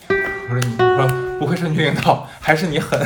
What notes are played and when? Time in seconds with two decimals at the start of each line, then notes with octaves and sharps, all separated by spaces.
0.10 G4
0.79 F#4